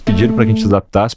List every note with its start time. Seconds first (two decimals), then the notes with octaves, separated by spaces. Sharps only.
0.07 A3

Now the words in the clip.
pediram para que a gente se adaptasse,